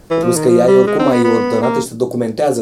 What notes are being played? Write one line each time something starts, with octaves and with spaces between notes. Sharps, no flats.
E3
F3
D#3
F3
G3
G#3
C4
B3
B3
A#3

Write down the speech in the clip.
Plus că ea e oricum mai ordonată și se documentează.